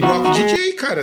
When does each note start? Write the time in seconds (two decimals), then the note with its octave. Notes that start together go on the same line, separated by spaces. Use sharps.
0.02 B2 D#4 F#4
0.25 D#4 F#4
0.35 G#3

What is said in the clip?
Hein? Rock DJ, cara.